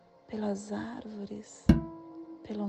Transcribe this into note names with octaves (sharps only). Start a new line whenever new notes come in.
E4